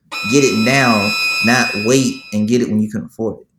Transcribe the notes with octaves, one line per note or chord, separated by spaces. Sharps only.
E6 D#7